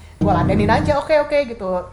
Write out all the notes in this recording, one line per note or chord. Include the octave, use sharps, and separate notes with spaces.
E1 F#2 D#3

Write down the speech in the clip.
gue ladenin aja oke oke gitu.